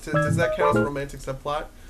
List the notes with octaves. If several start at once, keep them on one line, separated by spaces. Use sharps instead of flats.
D#3 D5 E6 G#6
G#2 C3 E3
D#5
A4 D5 A5 B5 C6 D6
A#2 A3 E4 G#4 C5 F6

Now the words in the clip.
Does that count as a romantic subplot?